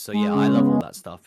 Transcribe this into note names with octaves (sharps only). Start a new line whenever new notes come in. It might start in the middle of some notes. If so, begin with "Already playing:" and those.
G#3
C#3
B3